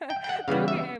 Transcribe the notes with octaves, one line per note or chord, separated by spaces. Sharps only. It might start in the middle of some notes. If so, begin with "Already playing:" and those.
G5
G5
F#5
C#3 E3 G3 B3 F5
E5